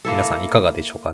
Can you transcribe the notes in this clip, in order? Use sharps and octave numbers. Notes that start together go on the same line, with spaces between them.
A#3 E4 A4